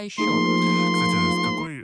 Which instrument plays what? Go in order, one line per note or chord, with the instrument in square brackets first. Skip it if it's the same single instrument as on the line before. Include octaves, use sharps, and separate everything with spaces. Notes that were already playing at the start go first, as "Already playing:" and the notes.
[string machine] F3 A#3 [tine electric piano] A3 D#4 G#4 [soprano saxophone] C6